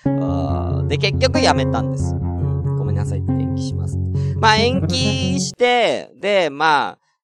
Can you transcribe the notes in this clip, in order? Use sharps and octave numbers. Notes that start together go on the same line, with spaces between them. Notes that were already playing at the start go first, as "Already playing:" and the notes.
C#3 C#4
F2
F2
C#3
C#3
F2
F2 C4
C#3
C#3
F2
F2
C#3
C#3
F#2
F#2
C#3 C4
C#3
F#2
F#2
C#3
C#3
F#2 G#3
F#3
F#2 D#3
F3
C#3 G#3
C#3 F#3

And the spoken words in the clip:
うん。で、結局やめたんです。うん。ごめんなさいって延期しますって。まあ延期して、で、まあ、